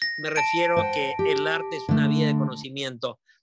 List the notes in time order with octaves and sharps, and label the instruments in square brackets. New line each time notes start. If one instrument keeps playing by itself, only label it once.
[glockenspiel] A#6
A5 D7
[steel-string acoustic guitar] C5 F#5 G5
G4
D3 A3